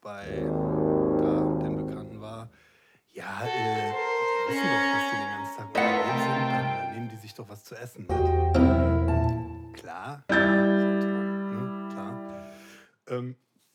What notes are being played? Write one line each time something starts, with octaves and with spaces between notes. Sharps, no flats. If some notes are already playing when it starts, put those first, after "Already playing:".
G#1 D#2
F#4 A4
A#4 C5
C#4 A#5
A3 E4 F4 A#4 B4 D#5 F#5
C3 A3 G5
E2 F#4 G4 C5 D#5 G5
B2 F3 C4 D#4 E4 A#4 F6
A#2 A5
G3 E4 G6 A6